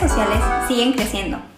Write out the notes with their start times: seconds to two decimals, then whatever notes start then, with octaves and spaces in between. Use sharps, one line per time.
0.09 A3 C#4 E4 G4 F#6
0.25 E6
0.40 B3 E4 G4 E6
0.50 F#5
0.62 F#5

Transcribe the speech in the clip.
sociales siguen creciendo